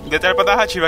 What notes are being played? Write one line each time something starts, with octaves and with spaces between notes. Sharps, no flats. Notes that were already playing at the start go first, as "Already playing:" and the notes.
Already playing: F#2 F#3 A3 C#4 E4
B2 A5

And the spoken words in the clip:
O detalhe é pra narrativa.